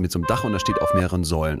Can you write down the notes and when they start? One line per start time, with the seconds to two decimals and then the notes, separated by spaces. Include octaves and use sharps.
0.23 C5
0.64 C5
0.71 D5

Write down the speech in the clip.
mit so einem Dach und das steht auf mehreren Säulen.